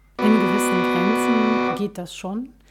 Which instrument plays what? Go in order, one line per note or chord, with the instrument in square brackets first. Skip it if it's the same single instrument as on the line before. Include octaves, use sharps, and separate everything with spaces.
[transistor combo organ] B3 F#4 D5